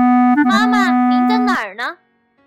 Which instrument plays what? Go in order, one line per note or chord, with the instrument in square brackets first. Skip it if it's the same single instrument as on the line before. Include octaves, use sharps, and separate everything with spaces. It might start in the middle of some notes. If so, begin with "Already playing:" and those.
Already playing: [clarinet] B3
D4
B3
A3
B3
B3